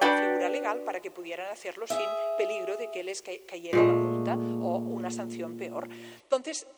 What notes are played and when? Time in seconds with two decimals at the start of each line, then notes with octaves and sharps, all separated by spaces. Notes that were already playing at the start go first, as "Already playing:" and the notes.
0.01 D4 F#4 B4 D5 G5
1.90 G#4 E5
3.73 A#2 G#3 A3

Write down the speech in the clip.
una figura legal para que pudieran hacerlo sin peligro de que les cayera una multa o una sanción peor. Entonces,